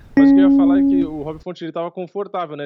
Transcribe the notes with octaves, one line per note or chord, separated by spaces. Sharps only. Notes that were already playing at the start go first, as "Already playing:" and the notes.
C#4